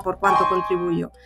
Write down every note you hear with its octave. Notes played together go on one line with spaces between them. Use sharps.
D#5 G5 G#5 C6 C#6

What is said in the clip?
por cuánto contribuyo.